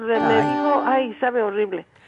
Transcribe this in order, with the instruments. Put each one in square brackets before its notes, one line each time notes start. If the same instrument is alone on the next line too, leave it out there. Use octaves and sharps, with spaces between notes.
[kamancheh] D4 G4